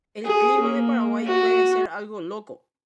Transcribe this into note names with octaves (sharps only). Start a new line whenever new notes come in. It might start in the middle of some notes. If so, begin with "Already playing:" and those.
G#4
A#3
F#4